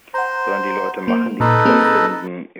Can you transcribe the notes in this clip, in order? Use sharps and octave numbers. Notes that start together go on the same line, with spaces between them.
C5 F#5 A#5
A#3 C5
A#2 D#4 A4 B4 A#5 C6
A#3 C4 G#4
A5 A#5